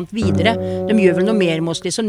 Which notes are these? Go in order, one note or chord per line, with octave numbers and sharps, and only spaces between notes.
G2 F#3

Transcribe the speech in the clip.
annet videre. De gjør vel noe mer med oss, liksom.